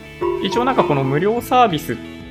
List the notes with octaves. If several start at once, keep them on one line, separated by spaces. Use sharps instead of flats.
F4 G4 B5
A#5
F4 A5 B5 C6 D#6
D4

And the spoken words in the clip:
一応なんかこの無料サービスっ